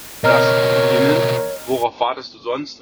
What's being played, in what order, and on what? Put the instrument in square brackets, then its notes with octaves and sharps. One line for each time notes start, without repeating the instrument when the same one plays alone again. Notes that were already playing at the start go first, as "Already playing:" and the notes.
[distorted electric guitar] B2 C4 [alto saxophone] A#4 [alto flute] C#5 [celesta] D#5 A#5 F6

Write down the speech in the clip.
das beginnen. Worauf wartest du sonst?